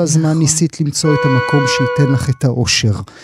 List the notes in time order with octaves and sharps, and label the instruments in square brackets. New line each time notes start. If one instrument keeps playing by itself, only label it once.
[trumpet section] B4 [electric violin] C#6 F#6